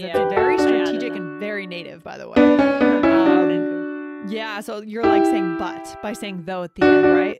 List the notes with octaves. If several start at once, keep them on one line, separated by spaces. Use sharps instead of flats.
G4 B4
F#4 A4
D4 F#4
B3 D4
C#4
B3 D4
C#4 E4
D4 F#4
E4 G4
D4 F#4
D4 F#4